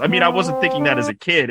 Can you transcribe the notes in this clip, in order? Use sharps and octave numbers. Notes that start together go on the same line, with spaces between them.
B3
C4
D4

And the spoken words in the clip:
I mean, I wasn't thinking that as a kid.